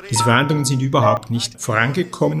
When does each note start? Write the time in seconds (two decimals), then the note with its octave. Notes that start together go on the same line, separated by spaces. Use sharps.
0.16 A#5 E6
1.02 D#5 E5 G#5 D6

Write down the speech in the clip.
Diese Verhandlungen sind überhaupt nicht vorangekommen.